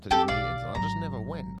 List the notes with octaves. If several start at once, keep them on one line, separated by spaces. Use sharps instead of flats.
C4 G4 A4
B1 D5 F5
G#1 F#3 A#5